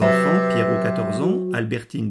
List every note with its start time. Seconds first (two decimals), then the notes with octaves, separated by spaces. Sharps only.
0.02 C3 F#3 B4
1.21 F#4